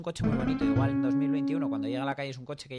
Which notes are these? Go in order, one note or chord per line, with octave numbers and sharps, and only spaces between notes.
A#2 A3
A#3
B3
C4
C#4
A#2 C#4